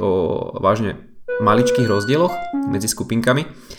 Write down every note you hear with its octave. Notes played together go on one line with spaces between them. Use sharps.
B4
F#6
F5
C#4